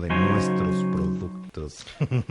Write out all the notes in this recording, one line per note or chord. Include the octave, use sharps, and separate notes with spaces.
C#3 F#3 D#4 C5 C#5 G#5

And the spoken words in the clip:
de nuestros productos.